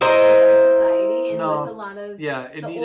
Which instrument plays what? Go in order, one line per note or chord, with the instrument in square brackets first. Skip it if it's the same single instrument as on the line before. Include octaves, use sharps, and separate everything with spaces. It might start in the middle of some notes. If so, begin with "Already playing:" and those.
[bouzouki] E4 A#4 C5 D#5